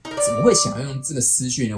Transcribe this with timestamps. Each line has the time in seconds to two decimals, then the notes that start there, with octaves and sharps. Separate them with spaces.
0.05 D#4
0.11 A#4
0.17 D5